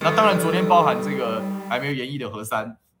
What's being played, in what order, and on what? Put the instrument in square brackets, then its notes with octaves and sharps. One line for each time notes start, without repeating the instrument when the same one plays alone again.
[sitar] G2 D#3 [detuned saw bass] G3 [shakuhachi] A4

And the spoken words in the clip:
那当然，昨天包含这个还没有延役的核三，